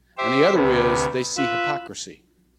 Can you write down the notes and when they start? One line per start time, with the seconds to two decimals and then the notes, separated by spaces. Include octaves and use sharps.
0.18 G4 C5 E5
0.54 D2 C3 B4
1.37 F4 B4 E5